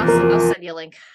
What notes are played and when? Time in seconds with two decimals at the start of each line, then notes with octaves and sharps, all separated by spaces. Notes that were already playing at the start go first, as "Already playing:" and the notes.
Already playing: E2 C3 F3 A#3
0.08 A#4